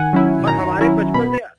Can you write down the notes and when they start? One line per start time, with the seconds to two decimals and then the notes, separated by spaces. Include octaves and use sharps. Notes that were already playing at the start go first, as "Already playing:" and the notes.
Already playing: D#3 F#5 G#5
0.13 F#3 C#4 E4
0.47 D#3 A#5
0.81 F#3 C#4 E4
1.14 B2 B5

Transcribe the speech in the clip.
और हमारे बचपन से